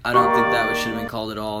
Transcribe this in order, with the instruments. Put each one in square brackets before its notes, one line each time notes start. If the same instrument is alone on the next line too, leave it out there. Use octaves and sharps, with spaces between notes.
[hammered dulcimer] D#3 A#3 [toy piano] G4 [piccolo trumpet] D5 [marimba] C#6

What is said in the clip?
I don't think that should have been called at all.